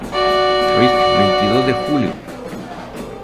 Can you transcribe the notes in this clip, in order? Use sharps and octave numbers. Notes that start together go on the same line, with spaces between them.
F#4 D5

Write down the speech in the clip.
¿Oíste? 22 de julio.